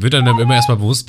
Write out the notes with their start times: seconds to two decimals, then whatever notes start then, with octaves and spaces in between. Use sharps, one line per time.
0.21 G5
0.27 B5
0.33 A#5
0.38 A#4
0.44 G#5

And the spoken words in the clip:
wird einem immer erstmal bewusst,